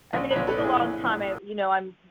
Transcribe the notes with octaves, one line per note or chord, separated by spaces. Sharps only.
A#1
B4 C#5
A#1
A4 B4
A2
G#4
A#1
A#1